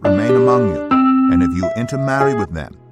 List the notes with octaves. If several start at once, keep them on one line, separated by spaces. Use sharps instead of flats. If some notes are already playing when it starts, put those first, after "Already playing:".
D4
G4
C4 E6
E5
G#4